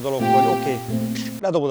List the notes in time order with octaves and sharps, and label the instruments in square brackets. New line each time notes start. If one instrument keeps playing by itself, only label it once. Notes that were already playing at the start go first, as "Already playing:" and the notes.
[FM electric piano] A#2 A3 C4 F4 [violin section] G4
[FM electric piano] A#2 A3 C4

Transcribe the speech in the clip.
dolog, hogy oké, okay, ledobod